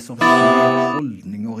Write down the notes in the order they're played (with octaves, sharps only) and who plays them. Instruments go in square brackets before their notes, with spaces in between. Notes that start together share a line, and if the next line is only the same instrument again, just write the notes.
[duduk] C3 [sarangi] B3 [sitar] E4 [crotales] D6 D#6 A6